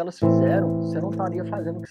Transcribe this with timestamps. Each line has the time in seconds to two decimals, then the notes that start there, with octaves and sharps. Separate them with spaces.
0.22 A2 E3 C4